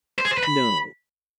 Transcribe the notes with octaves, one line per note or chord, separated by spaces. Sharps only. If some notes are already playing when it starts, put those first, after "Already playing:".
C5
G#4
C5
B4
B5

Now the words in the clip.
No.